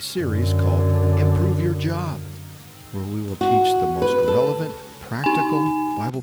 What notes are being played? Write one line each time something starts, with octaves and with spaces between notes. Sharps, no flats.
F#2 D3
F#4
B4
A4
D#4 G#5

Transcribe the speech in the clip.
series called Improve Your Job, where we will teach the most relevant, practical Bible